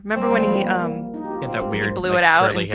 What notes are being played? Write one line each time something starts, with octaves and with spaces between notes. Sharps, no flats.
G3 C4
A#3
G3
F3
G3
A#3
A#3
D#4
G4
F4
C4 F4
G4
A#4
C5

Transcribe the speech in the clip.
Remember when he um He had that he weird blew like, it out and hair.